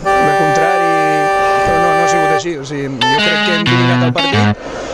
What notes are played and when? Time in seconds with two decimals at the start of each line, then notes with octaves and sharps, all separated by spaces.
0.05 G4 D5
3.03 A4
3.19 G#3
3.67 B2
4.19 C#4
4.33 G#2